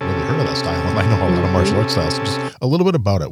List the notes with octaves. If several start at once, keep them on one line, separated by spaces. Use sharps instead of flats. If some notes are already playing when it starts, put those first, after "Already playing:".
C3 C#4 A4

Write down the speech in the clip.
really heard of that style, and I know a lot mm-hmm. of martial arts styles. So just a little bit about it.